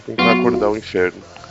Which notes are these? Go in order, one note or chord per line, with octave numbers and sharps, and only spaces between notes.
F#3 B3 F4 F#4
F4